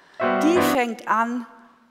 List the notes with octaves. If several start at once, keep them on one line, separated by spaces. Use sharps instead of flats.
G3 B3 F#4 C5 E5
E3 B3 D4 F#4 C5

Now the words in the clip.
die fängt an,